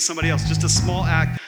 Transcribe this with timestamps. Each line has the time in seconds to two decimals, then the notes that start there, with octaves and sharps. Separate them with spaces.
0.22 G#1
0.45 G#1
0.76 B1 F2 A2
0.97 E1